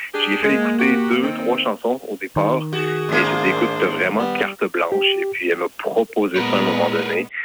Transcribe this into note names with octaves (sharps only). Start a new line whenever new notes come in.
D4 G4 G#4
G#3 A#3
F#4 G4
D#3 C4
D#3
F#4 G#4
G#2 A#3 D4 C5
G3 B3
G4
A#2 G#3 B3 A#4 B4 C#5